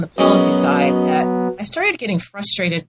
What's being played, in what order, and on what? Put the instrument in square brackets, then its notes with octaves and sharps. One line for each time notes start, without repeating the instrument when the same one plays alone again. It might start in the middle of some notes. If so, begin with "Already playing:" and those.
[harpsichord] F#2 G#3 C#4 [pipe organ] F#3 B3